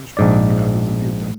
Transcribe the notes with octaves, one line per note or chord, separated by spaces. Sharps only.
A#1 G#2 D5